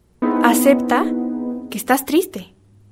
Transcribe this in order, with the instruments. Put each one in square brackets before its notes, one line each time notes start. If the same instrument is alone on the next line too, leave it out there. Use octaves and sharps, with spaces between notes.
[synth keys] B3 C4 D#4 E4 G#4 B4